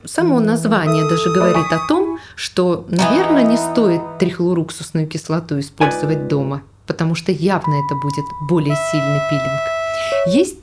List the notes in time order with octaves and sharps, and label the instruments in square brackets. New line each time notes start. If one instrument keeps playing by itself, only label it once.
[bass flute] E3
[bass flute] A4 [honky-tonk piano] E5 [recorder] D#6
[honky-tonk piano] A3 B4 D5
G#5 C#6 B6
[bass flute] E4
[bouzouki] E3 B3 D#4
[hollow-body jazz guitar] G#2 D#4 F4 B4 D5 G#5
[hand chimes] B5
[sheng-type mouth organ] E5
[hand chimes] C#5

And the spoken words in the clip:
само название даже говорит о том, что, наверное, не стоит трихлоруксусную кислоту использовать дома, потому что явно это будет более сильный пилинг. Есть